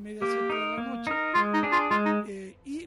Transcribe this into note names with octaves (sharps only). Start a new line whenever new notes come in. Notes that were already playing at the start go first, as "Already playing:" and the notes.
A#3 G4
D#4 A#4
A#3
D#4 A#4
G#3 F4
D#4
D4 G#4
F4
G#3 F4
D#4